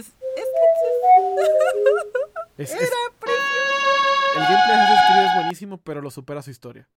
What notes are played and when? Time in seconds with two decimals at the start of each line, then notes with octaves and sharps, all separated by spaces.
0.23 C5
0.55 E5
0.81 B4
1.02 F#5
1.16 G4
1.42 D#5
1.54 C5
1.73 G#4
3.27 C#5
4.39 F#5 G#5